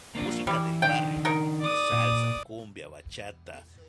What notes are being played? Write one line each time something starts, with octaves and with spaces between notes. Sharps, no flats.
A#3 D4 F4
E3 G3
D#3 D4 G5
D#4 A#4
D5 D#6
A#2